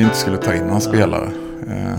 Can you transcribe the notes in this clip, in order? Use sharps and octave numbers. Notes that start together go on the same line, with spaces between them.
C3 D4 A4 F#5
E3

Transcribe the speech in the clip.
inte skulle ta in några spelare. Eh,